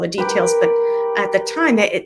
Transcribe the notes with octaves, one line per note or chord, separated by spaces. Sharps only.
G4 A#4 B4